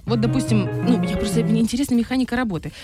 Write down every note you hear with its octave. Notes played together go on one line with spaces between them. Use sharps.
C3
D#4
B2
G#4
F3
C#5
G4
E3